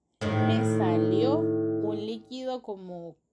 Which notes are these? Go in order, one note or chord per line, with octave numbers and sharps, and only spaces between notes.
A2 D#3